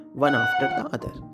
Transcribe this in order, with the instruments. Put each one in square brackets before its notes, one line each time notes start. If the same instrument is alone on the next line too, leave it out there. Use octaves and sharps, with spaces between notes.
[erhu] F#5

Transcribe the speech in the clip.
one after the other.